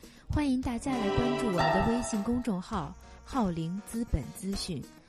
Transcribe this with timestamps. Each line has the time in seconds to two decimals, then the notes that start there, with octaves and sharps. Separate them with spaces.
0.84 D3 C4 G4 E5 B5
1.58 E5 A5 A#5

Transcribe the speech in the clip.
欢迎大家来关注我们的微信公众号“浩林资本资讯”，